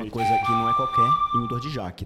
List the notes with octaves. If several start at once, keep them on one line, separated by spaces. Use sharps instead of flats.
G5
D6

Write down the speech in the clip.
Uma coisa que não é qualquer inibidor de JAK.